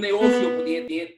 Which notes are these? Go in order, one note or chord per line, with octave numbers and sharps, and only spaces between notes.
B3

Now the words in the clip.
negocio puede,